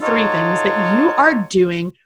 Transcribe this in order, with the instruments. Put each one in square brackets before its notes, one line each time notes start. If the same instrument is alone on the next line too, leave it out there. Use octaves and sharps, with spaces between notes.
[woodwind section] D#4 F4 F#4 A4 C#5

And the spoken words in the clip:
three things that you are doing